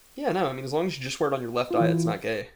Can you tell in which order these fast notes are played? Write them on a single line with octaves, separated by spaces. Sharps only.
F4 E4 E3